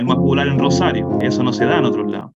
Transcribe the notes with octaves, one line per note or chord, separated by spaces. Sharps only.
F2 C#3 F3
F2 C#3 F3
G#2 G#3 F4
G#2 G#3 F4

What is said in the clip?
el más popular en Rosario. Eso no se da en otros lados.